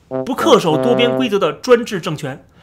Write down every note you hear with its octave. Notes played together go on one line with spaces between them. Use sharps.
C3
A2
C3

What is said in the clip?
不恪守多边规则的专制政权，